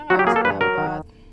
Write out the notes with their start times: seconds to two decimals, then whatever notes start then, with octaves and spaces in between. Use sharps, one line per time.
0.10 F#3 F#4
0.19 G4
0.27 A#3 G#4
0.36 A4
0.44 G2 B4
0.61 F#3 A#4
0.78 D#3